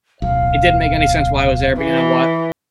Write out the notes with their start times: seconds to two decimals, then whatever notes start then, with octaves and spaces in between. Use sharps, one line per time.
0.22 D1 B1 F5
1.78 E3